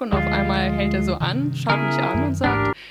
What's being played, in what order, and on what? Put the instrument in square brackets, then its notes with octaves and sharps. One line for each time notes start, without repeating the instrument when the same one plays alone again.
[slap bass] D2 F3 [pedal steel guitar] G#3 F4
[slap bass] G2 C3 D#3
[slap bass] C#3 B3 [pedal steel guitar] E4 G#4 A#4
[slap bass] F#2 D#3
[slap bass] A1 D2 G#2 [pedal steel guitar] D4 G4 A#4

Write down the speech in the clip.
Und auf einmal hält er so an, schaut mich an und sagt,